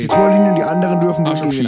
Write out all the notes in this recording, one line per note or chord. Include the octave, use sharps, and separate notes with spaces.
D#4 G4 F#5 B5